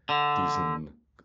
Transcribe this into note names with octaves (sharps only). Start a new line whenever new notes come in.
D3